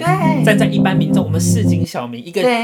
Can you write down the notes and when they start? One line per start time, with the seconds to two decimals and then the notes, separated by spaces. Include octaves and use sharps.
0.07 D#3
0.21 G3 C4
0.35 D#3
0.50 G3 C4
0.64 D#3
0.78 G3 C4
0.93 D#3
1.07 G3 C4
1.21 G#2
1.36 F3 C4
1.50 G#2
1.64 F3 C4